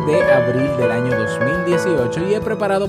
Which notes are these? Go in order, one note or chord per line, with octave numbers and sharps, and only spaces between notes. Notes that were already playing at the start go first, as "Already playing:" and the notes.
Already playing: A2 E3 F#4 B5
D5
C#5
D5
E3
D5
A2 B4
C#5
E3
C#5
A2 B4
E3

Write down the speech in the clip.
de abril del año 2018 y he preparado